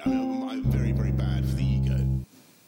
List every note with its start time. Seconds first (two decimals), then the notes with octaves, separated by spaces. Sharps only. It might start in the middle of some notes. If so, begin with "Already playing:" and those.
0.06 C4
0.64 C2 A2
1.59 C2